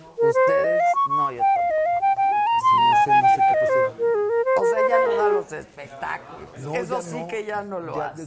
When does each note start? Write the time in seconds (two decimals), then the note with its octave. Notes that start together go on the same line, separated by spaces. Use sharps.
0.19 A#4
0.34 C5
0.48 C#5
0.64 D#5
0.80 F5
0.95 C#6
1.10 C#6
1.40 G5
1.56 F5
1.71 D#5
1.86 F5
2.01 G5
2.17 G5
2.32 G#5
2.47 A#5
2.63 C6
2.78 A#5
2.93 G#5
3.08 G#5
3.23 G5
3.38 G5
3.54 D#5
3.69 C5
3.99 A#4
4.15 G#4
4.29 A#4
4.45 C5
4.60 A#4
4.75 C5
4.91 C5
5.06 A#4
5.21 G#4